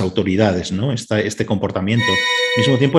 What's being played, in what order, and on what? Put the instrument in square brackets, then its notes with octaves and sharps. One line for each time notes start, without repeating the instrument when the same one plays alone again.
[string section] B4 A#6 C#7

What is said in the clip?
autoridades, ¿no? este comportamiento. Al mismo tiempo,